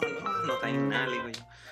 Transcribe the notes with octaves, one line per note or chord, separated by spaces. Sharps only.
A#4
E6
C5
C#3
B4
C5